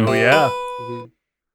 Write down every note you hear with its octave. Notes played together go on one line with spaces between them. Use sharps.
C3
B4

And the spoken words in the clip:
oh yeah.